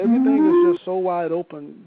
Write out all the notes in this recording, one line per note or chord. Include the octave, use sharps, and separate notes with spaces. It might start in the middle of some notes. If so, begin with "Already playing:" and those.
A#3
C4
C#4
D#4
F4